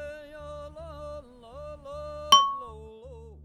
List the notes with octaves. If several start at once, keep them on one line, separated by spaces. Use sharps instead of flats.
C#6